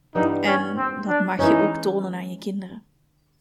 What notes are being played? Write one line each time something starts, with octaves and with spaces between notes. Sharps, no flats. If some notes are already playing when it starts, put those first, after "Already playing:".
G2 E3 G3 B3 D#4
C#4
C4
D4
E3 G#3 C#4 D#4